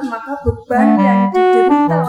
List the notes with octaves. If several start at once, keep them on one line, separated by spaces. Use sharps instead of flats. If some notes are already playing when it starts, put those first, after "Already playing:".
A3
G3
F#4
D4
E3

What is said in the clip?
maka beban yang diderita